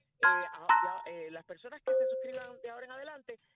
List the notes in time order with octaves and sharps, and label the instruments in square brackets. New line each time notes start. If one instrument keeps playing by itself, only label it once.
[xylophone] A5 C6 F6 G#6
A5 A#5 C6 E6 F#6 A#6
C5